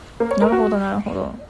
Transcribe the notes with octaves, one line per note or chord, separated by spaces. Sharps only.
A#3
C#5
A#4
F#4